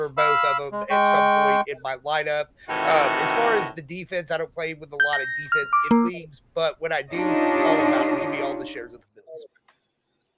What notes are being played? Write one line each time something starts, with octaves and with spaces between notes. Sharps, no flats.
F5 B5 E6
G#3
G#3 G5 C#6
A2 C3 D#3 E3 F#4
G6
A#6
F6
D6
A#3
D4 D#4 F4 G4 C#5 D#5